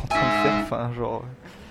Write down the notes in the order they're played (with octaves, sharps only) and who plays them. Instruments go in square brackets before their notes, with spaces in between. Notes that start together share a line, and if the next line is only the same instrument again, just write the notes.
[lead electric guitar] D#4 G#5 [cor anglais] E5